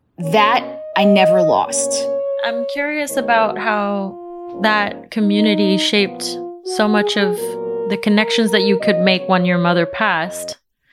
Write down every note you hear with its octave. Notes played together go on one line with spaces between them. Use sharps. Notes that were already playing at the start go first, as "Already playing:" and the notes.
B2 A#3 C#4 C#5
D#5
D#5
B2 A#3 C#4 C#5
D#2 D#3 G#3 B3 C#5
F#4
F4
G#2 F3 A#3 C#4
D#4
A#2 F3 B3 F4
F#4
G#4
A#2 F#3 B3 A#4
A#4
A#4
C#3 F#3 B3 D#5
C#5
F2 D#5